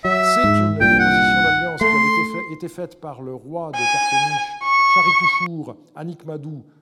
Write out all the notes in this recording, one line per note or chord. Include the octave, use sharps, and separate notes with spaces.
F#3 E5
G#2
C2 G2 A#2 G5
F#5
A3 C6
G#5
C#6